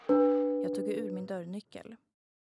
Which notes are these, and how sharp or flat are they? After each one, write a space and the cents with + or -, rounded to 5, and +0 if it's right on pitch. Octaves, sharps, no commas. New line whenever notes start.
D4 +0 B4 +0